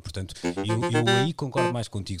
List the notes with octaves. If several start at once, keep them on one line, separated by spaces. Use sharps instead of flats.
F2
G2
F3
F3
D#3
G3
F3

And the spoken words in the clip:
Portanto, eu, eu aí concordo mais contigo.